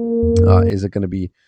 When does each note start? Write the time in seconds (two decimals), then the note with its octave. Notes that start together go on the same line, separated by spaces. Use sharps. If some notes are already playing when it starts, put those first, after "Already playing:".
Already playing: A#3
0.22 E2
0.35 F#2